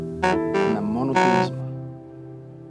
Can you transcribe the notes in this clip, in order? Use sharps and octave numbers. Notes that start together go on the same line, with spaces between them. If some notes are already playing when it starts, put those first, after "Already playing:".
F#3
G3
F#3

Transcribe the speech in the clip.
на монотеизма